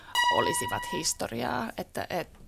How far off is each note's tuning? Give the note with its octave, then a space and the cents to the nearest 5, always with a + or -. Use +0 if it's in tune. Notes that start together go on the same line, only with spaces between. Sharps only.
B5 -35